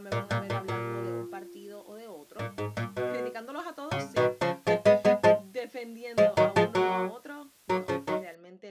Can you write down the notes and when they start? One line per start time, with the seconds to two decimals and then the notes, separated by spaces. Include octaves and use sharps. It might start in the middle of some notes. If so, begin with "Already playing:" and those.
0.12 A#2
0.31 A#2
0.50 A#2
0.68 A#2
2.39 A#2
2.58 G#2
2.77 A#2
2.97 B2
3.91 C#3
4.16 B2 D#3
4.41 C#3 F3
4.67 F3 G#3
4.85 G#3 B3
5.05 G#3 B3
5.24 F3 G#3
6.18 F3 G#3
6.37 D#3 F#3
6.56 F3 G#3
6.75 F#3 A#3
7.70 F#3 A#3
7.88 C#3 F3
8.07 D#3 F#3